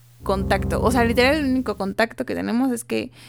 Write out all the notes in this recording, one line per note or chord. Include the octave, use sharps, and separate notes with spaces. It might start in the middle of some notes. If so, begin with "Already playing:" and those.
F1 C2 F#2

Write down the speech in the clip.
contacto, o sea, literal el único contacto que tenemos es que